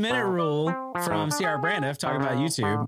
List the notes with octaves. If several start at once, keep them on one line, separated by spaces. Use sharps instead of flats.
B2
D5
C4
F3
G#2
D4
G#4
G#4
C3
C#3
D3